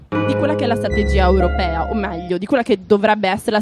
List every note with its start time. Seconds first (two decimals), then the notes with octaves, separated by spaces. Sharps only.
0.12 G#2 B4
0.90 C#2 B6
1.40 F5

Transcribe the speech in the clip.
di quella che è la strategia europea, o meglio, di quella che dovrebbe essere la